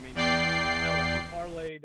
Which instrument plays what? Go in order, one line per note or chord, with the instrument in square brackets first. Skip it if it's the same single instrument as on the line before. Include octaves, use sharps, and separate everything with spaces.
[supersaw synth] E2 D5 G5 C7